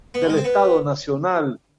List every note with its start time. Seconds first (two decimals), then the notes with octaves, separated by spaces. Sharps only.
0.14 B3
0.22 D3
0.29 G#3
0.37 C4
0.44 B3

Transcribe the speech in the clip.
del Estado Nacional.